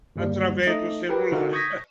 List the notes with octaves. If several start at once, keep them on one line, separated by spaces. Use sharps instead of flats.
G1 D#2 G3
A3 D#4 D#5
G4 A#4 B4 G5
D3 D#4 F#4 A#4
C#6 D#6 G6 G#6 A#6 B6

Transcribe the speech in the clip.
através do celular,